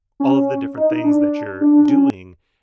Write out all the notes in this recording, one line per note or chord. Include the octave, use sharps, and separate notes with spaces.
C#4
D#4
D#4
D4
D4
C#4